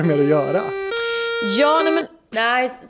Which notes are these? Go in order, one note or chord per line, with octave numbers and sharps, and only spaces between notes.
G4
A#4
A#4
G4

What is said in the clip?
och mer att göra. Ja, nej men Nej,